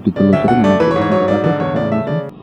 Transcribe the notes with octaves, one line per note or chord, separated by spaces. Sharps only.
C#3 D5
D2 E5
D3 F#5
A3 D5
E3 B4
C#5
G#2
C#5
F#3 C#5
G#2 D5
D3 D5
E2 C#5
C#3 D5
A3 E5
C#3 D5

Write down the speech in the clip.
ditelusuri memang kelihatan tetapi secara langsung